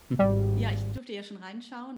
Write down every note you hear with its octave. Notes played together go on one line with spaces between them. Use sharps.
G#1 G3